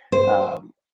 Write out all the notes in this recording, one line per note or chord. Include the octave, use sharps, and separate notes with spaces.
C5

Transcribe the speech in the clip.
Um,